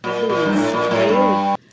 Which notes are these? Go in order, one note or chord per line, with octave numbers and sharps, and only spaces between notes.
A#2
A#2
G2
A2
A#2
A2
G2